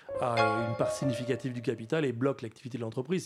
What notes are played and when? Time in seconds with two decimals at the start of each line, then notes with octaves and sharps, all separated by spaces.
0.09 C#5
0.15 C5
0.37 C5 C#5 F5 G#5 C#6 F6
0.59 D5
0.81 D#5
1.03 D5